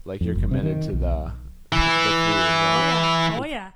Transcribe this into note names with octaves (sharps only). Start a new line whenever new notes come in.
F2
F#1
C3
D#3
B1
E3 E4